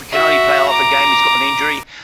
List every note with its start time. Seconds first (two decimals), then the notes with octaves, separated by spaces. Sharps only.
0.12 F#4 E5
0.69 A#5 D6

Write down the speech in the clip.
He can only play half a game. He's got an injury.